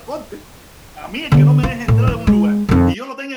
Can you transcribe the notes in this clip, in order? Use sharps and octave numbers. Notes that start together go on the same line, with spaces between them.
D3 B3
F4
A2
E3
G#3
F2 D#3